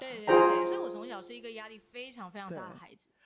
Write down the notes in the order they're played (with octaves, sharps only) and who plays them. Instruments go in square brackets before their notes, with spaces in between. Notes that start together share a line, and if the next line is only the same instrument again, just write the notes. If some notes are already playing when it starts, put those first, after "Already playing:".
[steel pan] F4 G#4 C5 G5 A#5